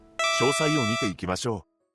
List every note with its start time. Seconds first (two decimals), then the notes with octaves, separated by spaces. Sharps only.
0.19 E5 D6